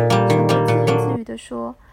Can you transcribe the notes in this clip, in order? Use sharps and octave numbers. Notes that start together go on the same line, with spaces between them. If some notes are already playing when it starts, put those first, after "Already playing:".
Already playing: A#2 D#4
G3 A#3
D#3
G3 A#3
A#2
F#3 A#3 D4